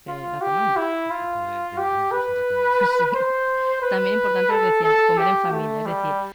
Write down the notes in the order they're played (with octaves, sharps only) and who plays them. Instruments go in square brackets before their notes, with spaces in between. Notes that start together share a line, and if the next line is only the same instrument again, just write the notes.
[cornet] F4
G4
E4
F4
G4
B4
C5
B4
A4
A4
G4
A3
G3